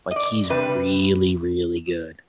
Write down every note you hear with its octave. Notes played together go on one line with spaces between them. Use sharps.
D#5
D5
C3 G3 D4 B4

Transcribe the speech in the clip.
Like he's really, really good.